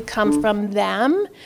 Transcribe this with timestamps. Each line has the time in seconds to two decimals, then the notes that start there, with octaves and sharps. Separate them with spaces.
0.25 D3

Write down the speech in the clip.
come from them